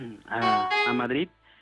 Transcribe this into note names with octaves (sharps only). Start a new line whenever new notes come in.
F#4
G#4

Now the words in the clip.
a, Madrid,